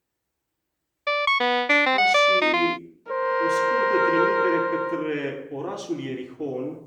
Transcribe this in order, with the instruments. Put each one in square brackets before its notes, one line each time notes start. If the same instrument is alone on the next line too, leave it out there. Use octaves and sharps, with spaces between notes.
[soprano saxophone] D5
C#6
B3
D4
C4
F#5
D5
D#4
F4
[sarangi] A#4 [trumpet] C5